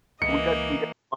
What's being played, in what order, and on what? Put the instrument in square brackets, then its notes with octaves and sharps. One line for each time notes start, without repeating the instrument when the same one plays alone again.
[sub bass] C#2 [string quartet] E3 A#3 [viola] D#5 [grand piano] C#7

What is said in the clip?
we got we got